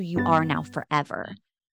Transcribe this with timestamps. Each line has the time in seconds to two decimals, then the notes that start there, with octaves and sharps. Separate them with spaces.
0.16 G2 B3 A6